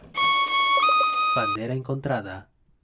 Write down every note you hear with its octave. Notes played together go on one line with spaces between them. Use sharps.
C#6
C#6
D#6
D#6